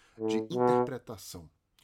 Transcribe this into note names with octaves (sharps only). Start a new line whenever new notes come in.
A2
B2